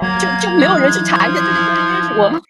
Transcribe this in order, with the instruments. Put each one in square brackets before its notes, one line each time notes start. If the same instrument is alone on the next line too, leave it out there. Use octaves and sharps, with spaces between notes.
[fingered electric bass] F#3 [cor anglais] A#3 [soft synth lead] G#6
[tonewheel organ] E3 [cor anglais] G#3
[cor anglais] F3